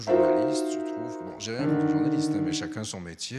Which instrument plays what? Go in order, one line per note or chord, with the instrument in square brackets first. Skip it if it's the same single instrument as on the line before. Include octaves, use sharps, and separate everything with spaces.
[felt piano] D#4 F4 F#4 A#4 C5 E5
D3 D#3